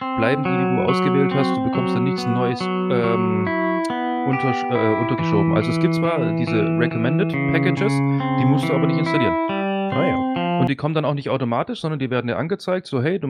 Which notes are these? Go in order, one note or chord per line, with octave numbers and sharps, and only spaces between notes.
C4
F#3
F#3
C4
F#3
B3
F#3
F#3
E4
B3
G4
E4
E3
E3
E3
E3
E3
C#3
C#3
C4
E3
E4
G3
C4
F3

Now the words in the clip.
bleiben die, die du ausgewählt hast. Du bekommst dann nichts Neues ähm, unter, äh, untergeschoben. Also es gibt zwar diese Recommended Packages, die musst du aber nicht installieren. Ah ja. Und die kommen dann auch nicht automatisch, sondern die werden dir angezeigt, so hey, du